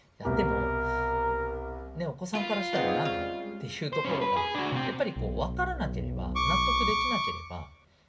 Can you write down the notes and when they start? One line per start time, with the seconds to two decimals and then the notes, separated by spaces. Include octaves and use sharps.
0.25 C2 B2 G4 A#4
2.35 F4 B4
2.73 C4 D4 D#4 G#4 B4 D5 D#5 F#5
3.05 C#3 G3 G#3 F5
3.93 C5
4.05 G3 C#4
4.21 B4
4.37 G#4
4.55 D4 F#4
4.72 C3 C4
5.16 B1
6.36 C#6 D6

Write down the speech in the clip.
やっても、ね、お子さんからしたらなんで？っていうところが、やっぱりこう分からなければ、納得できなければ、